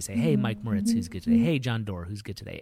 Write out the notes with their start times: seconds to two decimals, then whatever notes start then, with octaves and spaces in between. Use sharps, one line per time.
0.14 A#3
0.29 G#3
0.71 G#3
0.84 A#3
1.26 A#3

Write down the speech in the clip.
say, hey, Mike Moritz, who's good today? Hey, John Doerr, who's good today?